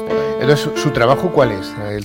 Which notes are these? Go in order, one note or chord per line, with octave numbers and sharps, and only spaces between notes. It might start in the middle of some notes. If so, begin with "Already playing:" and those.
Already playing: A3
A3
A3
F4
A3
D4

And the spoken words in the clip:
por ahí. Entonces, ¿su, trabajo cuál es? El